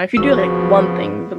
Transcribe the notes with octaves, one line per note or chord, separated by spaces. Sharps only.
G#1 F2 C#3 F3 B3 F#4 E6